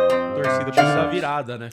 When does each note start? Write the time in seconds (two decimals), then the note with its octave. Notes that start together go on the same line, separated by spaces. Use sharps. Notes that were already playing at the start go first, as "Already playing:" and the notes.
Already playing: F2 C5 D#5
0.10 C4
0.44 C3
0.77 D3 D5 F5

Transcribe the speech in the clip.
O torcida pro time da virada, né?